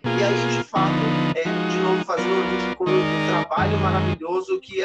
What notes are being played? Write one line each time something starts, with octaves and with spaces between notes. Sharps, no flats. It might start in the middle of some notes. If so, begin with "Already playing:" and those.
B2 A#3 F4 G#4
D3 F3 B3 D#4
F3 G#3 D#4 F#4
F#3 B3 F4 A#4 D5
D#3 G#3 D#4 A#4 D5
F#2 D#3 G#3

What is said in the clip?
E aí, de fato, é, de novo fazendo um link com o trabalho maravilhoso que